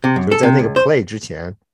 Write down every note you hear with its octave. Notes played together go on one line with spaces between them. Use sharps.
C3
F#2
A4
C3
C#2
C5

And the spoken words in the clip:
就是在那个 play 之前，